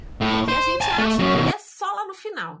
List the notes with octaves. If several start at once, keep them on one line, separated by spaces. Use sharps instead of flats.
A2
C5
G#5 A5
A3
F#3 C#4
B2 D#3